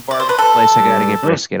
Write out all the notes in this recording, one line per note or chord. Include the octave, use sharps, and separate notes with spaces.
D5
C5
B4
A4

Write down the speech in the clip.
barbecue place, I got to get Mhm. brisket.